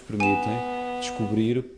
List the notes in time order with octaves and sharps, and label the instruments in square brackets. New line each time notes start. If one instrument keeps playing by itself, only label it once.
[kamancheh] B3 [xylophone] G#5 E7